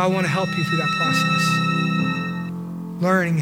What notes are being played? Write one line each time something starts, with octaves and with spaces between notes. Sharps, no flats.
E6 A#6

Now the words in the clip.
I want to help you through that process. Learning